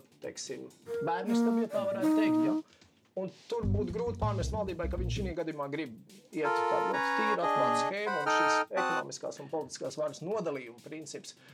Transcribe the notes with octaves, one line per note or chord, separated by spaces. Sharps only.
A#4
A#3
D5
D#4
G1
B3
F3
F#1
A2
C2
F#2
D#3
C2
A#1
C2
F4 A4 A#4
C#4 B4 C#5 A#5
D4 G#4 D#5
C5 F#5 B5
D#4 A4 D#5 G5 F6
C4 F#4 F#5 A5 D#6 F#6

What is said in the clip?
teiksim, bērnistaba, ja tā varētu teikt. Ja? Un tur būtu grūti pārmest valdībai, ka viņš šī gadījumā grib iet tādu ļoti tīru, atklātu mm. schēmu, un šīs ekonomiskās un politiskās varas nodalījuma princips,